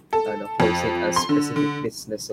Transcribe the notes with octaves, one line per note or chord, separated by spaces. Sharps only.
A4
F2
C6
D3
D3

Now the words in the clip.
ano closing a specific business?